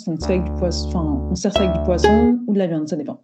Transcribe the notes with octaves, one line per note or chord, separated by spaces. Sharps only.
D2
D2 E5
G#4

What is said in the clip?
Donc c'est avec du poisson. Enfin, on sert ça avec du poisson ou de la viande, ça dépend.